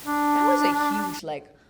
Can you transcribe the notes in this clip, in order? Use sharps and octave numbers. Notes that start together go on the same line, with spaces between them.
D4